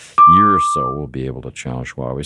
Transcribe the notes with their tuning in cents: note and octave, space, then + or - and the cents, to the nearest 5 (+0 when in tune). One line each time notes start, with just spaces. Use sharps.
D6 +10